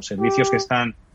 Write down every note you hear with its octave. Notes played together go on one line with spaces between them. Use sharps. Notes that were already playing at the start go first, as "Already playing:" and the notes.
G4